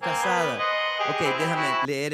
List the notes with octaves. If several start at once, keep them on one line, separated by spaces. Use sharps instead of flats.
A#3 C4 G#5
B3 B4
D#5 F#5 C6
G4 G#4
C4 E4
E4 F#4